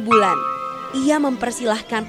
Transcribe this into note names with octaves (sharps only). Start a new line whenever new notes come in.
C#6 D#6 E6